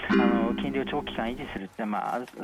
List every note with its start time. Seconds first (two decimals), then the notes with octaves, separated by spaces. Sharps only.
0.10 G3 G#3 C4 E4 G4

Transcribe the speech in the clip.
あの、金利を長期間維持するって、まあ、